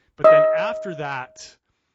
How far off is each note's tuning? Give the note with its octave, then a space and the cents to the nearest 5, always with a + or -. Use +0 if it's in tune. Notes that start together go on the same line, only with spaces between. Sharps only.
D#5 +20 E6 +0